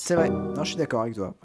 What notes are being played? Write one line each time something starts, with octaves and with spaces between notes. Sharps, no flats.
F2 B2 D#3 G3 F#4 D6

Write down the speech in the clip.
C'est vrai. Non, je suis d'accord avec toi.